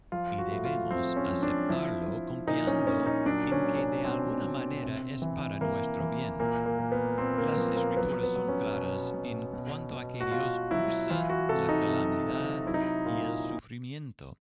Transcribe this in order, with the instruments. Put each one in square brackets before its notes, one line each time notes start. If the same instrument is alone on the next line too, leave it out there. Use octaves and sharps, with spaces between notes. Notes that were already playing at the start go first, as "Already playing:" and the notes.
[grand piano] F3 F4
F#4
A2
F4
F3 C4
C#4
F3
D4
F3 E4
F3
A#2 D#4
C#4
A#2 C#4
D#4
F#3 D4
C#4
F#3
C#4
B2 C4
B2
C3
E3
E3 A#3
E3
A#2 A#3
A#3
A#2
B3
A#2 C4
A#3
F3 B3
A#3
F#3 B3
B3
F#3
C#4
B2
B2
B2
B2
F#4
B2 F4
F#3 E4
E3 F4
F#4
C3 A4
D#4
C3
C3
F#3 E4
D#4
E4
A#2 F4